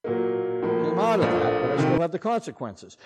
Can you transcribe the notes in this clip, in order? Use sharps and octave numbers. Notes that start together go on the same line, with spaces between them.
A#2 F#3 A#3
A2 F3 A#3
A#1 A#2 A3
C3 D#3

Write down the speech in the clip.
I came out of that, but I still have the consequences.